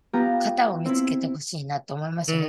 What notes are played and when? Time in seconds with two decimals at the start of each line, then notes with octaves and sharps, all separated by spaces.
0.13 B3 F4 G4 A#5
0.85 C4 E4